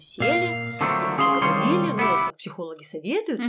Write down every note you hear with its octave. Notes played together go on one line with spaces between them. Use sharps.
A#2 F5
D3 F3 F#3 A3 C4 D4
C#4 G#4 F5 A#5 C6
C2 D#3 G3 C#5 F5 C6
B3 E4 G4